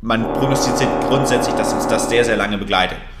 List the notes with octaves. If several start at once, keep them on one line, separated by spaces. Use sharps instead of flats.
D#2 A#2 B3 C#4 D4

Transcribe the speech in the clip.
Man prognostiziert grundsätzlich, dass uns das sehr, sehr lange begleitet.